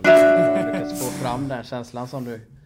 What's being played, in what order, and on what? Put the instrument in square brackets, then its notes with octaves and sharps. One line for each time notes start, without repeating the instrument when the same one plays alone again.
[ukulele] D4 F#4 E5